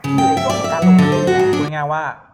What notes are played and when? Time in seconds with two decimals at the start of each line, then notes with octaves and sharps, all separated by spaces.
0.04 C#3
0.18 G5
0.37 E5
0.50 D5
0.64 E5
0.82 F#3
0.98 D3
1.12 C5
1.27 F#4
1.39 G#2
1.53 D4